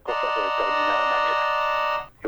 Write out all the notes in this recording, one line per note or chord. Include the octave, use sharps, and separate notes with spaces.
D5 D#5 F#5 A5 A#5 C6